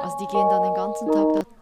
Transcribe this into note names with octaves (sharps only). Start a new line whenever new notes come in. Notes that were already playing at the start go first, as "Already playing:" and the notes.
Already playing: C#5 G#5 C#6
A#4 D#5 G#5 C#6
D#4 A#4 D#5 A#5